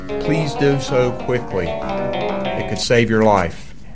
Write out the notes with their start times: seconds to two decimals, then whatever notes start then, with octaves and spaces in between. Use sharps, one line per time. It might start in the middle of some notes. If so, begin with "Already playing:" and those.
Already playing: F#2
0.09 C#3 G#3
0.24 F3 G#3
0.34 A3
0.40 D2 A#3
0.56 D3 B3
0.72 F#3 C4
0.88 C2 C#4
1.03 B2 C4
1.19 F#3 A#3
1.36 D2
1.51 D3
1.66 F#3 A3
1.82 C2
1.89 G3
1.98 B2
2.13 F3 F#3
2.21 G#3
2.29 C2 G3
2.45 C3 F#3
2.60 F#3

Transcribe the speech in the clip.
please do so quickly. It could save your life.